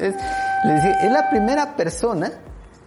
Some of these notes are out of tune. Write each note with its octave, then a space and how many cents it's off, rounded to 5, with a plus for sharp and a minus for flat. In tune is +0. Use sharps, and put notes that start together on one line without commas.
G5 -20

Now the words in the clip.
es- les decía, es la primera persona